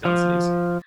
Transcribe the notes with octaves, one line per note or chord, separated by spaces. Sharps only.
F3